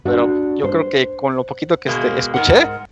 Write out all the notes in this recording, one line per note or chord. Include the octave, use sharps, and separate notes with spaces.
D4 F#4
C5
B2 G#3 A#3
G#2 A#4 F#5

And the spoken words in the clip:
Pero yo creo que con lo poquito que este, escuché,